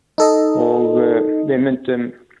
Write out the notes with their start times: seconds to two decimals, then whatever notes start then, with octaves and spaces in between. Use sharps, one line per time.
0.18 D#4 A4 D#5